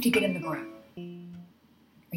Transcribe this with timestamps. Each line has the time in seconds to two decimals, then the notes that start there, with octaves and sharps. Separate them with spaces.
0.13 C4 D7 E7
0.42 E4 C#5
0.97 F3